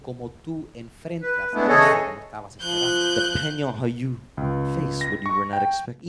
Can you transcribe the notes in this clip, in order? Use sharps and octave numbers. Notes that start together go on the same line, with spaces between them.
B4
G#3 A3 B3 D4 E4
C#3 E3 G#4 A4 C#5 D#5
F3 F#6 G6
C#2
A#6
C#6
G5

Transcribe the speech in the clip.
cómo tú enfrentas eso que no estabas esperando. depending on how you face what you were not expecting.